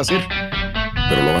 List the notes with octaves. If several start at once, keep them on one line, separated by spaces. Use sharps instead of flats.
F#3
G3
G3
A3
B3